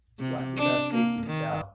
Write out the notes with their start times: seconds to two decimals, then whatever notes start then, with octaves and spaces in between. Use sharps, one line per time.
0.19 C3
0.57 D4
0.94 A#3
1.27 D#3